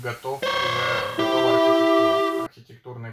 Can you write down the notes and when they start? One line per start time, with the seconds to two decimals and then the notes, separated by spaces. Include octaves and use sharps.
0.43 C5 C#5
1.19 E4 G4